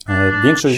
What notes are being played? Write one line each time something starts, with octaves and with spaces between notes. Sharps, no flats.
D4
D4